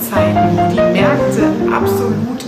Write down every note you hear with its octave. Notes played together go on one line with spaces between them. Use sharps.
G#2 D#5
F5
F3
F5
A#3
D#5
C3 D5
C5
G3
D#4
A#3
F4
G#2 G4
D#3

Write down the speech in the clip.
Zeiten, wo die Märkte absolut